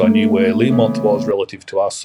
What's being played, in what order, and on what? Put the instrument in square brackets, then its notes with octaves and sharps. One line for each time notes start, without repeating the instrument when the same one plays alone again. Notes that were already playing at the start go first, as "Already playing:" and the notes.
[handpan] A3 [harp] A#3
[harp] C#3 E3 B3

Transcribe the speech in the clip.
I knew where Learmonth was relative to us.